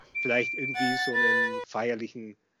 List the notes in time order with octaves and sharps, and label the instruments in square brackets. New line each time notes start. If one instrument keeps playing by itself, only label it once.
[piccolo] D7
[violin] F#5 A6
[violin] B4 [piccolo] A6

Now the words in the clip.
vielleicht irgendwie so einen feierlichen